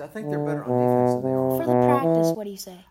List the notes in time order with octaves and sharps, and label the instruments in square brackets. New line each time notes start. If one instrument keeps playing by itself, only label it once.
[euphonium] D3
B2
C3
B2
E3